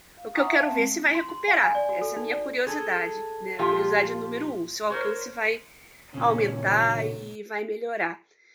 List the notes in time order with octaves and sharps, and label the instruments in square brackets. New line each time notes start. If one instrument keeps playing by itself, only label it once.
[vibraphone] F5
F#5 G#5 A#5 C#6 D#6
E5 F5
A5
G#3 C4
[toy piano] C6
C6
F5
G#5
D5
F#4
A4
D#4
D5
[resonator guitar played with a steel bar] G#4 A4
A#2 F3 F4 G4
A#4 C5 C#5
[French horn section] F2 C#4 [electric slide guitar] A#2 C#3
[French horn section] F#2 D#3 C#5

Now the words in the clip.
O que eu quero ver é se vai recuperar. Essa é a minha curiosidade, né? Curiosidade número um, se o alcance vai aumentar e vai melhorar.